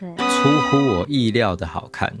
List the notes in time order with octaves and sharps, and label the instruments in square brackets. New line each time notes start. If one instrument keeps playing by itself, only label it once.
[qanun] B3 C#4 [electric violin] B5 D#6